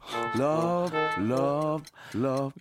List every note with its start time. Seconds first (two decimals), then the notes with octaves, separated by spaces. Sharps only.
0.12 A#2 A4
0.53 A#2
0.92 D#3 A4
1.33 E3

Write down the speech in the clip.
love, love, love.